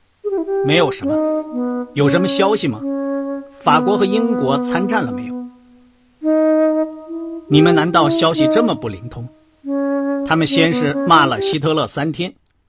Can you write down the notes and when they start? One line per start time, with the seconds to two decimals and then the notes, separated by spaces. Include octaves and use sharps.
0.24 G#4
0.30 G4
0.38 E4
0.45 G4
1.02 C#4
1.09 D#4
1.52 B3
1.95 C#4
2.80 C#4
3.65 B3
6.22 D#4
7.07 E4
7.50 G4
7.93 E4
8.36 D#4
9.64 C#4
10.49 C#4
10.70 B3
10.93 C#4
11.13 E4
11.35 G4